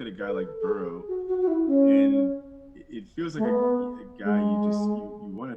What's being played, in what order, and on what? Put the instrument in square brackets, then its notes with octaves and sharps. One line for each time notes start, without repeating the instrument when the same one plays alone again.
[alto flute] B4
A4
A4
G#4
F#4
F#4
F#4
E4
C#4
A3
B3
G#3